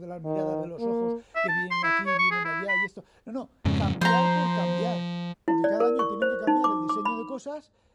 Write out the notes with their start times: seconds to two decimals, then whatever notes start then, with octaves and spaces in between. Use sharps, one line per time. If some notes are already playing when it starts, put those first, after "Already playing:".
0.25 D#3
0.79 A#3
1.35 E5
1.48 A5
1.71 C6
1.83 E4
2.06 C#5
2.19 C#6
2.31 G#4
2.45 E4
2.68 B5
3.65 F2 G#2 C#3
4.01 F3 C5 A#5
5.48 E4
5.64 D5
5.80 A#4
5.99 C#6
6.22 C5
6.47 D#4
6.64 D6
6.89 D6
7.05 B5